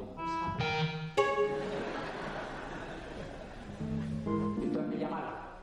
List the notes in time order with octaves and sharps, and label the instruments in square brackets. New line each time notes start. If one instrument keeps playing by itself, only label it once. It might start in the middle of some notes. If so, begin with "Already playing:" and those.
[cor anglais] E4
[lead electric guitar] D#3 G5 [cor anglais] A#4
[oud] G#4 C#5
[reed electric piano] F2 D#3 A3
G#2 E3 G#3 E4 A#4 C6
G3 A3 A#3 D4 F4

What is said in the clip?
muy sapo. Entonces me llamaron.